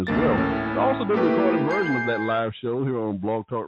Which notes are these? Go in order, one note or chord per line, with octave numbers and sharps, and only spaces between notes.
A1 D2 A#3 A6
A2 C#4 E4
A3 A#3 E4 G4 B4
G#5 G6 C7